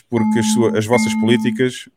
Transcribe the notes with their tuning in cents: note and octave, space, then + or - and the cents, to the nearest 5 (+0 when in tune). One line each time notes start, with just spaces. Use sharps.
A3 -35
A3 -10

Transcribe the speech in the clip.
porque as, suas, as vossas políticas